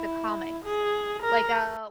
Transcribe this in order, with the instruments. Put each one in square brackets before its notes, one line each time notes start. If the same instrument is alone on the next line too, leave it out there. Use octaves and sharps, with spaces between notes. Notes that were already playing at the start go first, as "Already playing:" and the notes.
Already playing: [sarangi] E4
G#4
A#4